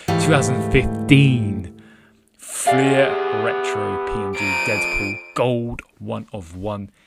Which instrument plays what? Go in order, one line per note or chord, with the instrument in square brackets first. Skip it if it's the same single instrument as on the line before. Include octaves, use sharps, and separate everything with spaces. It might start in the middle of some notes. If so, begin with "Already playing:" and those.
[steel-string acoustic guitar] D2 G#2 E3 A3 G4 F5
[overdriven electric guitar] B3 G#4 [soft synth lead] G4 [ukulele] D5 E5 F5
[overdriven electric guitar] F2 A#5 [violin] D7 D#7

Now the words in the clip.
2015 Fleer Retro PMG Deadpool Gold one of one